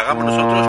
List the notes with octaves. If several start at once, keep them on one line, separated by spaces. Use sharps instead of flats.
A#2